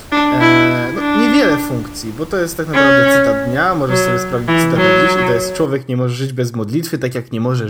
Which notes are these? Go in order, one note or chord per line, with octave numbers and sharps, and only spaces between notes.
D4
E4
D4
C#4
F#3
E3
F#3